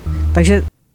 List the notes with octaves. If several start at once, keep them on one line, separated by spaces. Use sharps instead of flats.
D#2